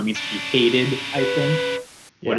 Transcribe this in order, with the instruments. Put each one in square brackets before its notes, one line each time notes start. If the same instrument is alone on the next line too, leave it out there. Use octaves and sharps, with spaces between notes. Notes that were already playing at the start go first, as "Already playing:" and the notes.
[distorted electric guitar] C#3 D4
[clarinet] B4